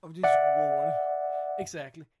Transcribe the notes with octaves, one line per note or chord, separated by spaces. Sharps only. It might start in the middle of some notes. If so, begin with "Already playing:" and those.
D5 E5 F#5